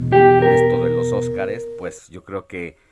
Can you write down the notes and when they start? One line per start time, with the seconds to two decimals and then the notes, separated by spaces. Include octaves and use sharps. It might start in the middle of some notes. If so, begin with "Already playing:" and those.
Already playing: E2 B2
0.12 G4
0.42 A#4